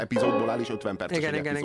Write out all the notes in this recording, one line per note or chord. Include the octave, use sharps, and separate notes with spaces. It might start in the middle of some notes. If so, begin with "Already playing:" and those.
C5
C#4
G#4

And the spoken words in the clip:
epizódból áll, és 50 perces Igen, igen, epizód.